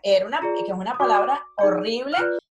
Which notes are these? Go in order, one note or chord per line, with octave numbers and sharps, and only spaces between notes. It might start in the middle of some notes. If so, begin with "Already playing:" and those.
F4 G#4 D5 A#5
D#6
F#4 D5 D6
D#4 G#4 D5
F6
F4 B4 D5 F#6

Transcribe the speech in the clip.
era una, que es una palabra horrible,